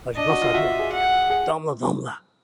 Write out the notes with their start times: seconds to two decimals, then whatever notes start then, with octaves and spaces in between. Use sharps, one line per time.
0.16 D4 D#5
0.30 F#4
0.42 F4
0.54 F#4 E5
0.79 G#4
0.93 F#5
1.30 G#4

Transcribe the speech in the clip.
Harcar. Nasıl harcar? Damla damla.